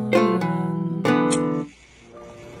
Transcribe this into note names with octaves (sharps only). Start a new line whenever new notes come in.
A3 F4 C5
E3
D3 E3 B3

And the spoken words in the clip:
人。